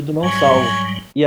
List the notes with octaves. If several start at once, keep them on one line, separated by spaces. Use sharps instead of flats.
G#2 F#3 G3 C#5 G#5